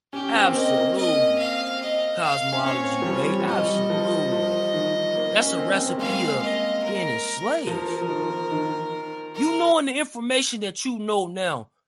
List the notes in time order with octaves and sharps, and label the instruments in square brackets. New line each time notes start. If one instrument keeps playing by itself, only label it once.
[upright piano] C#4 [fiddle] G4
[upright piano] C4
C4
[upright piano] A#3 [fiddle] D#5
[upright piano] A#3
[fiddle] D#5
F5
D#5
F5
[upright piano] C#4
[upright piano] C4 [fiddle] C#5
[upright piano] F3
G3
F3
[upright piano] G3 [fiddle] D#5
[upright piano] F3
F3
D#3
A#3
C#4
C4
C4
A#3
[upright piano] G#3 [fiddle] F5
[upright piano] A#3
[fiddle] D#5
A#4
[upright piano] F3 [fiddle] A#4
[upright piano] F3
D#3
D#3
[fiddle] A#4